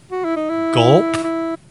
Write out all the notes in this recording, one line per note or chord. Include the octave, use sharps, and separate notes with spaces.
F#4
E4
D#4
E4
E4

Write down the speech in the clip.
Gulp.